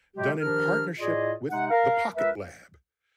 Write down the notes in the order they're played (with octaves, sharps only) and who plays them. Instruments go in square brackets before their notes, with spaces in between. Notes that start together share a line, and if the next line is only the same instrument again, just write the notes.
[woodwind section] C3 F#3 G#3 F#4 G4
D#3 F3 D4 G4 A#4 F6
A2 F4 G#4 D5 D#5
C3 G#3 D#4 F#5
A#4 F5
C#2 A#4 B4 E5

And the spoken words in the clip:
done in partnership with the Pocket Lab.